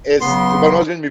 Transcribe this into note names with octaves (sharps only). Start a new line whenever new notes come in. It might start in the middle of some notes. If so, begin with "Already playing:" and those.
C#3 F#3 B3 C6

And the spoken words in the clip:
es, bueno, mi